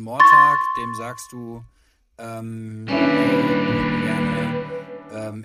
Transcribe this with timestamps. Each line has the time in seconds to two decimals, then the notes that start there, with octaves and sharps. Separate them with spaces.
0.20 C6 C#6 A6
2.88 D#2 G3 C#4 D4 E4 B4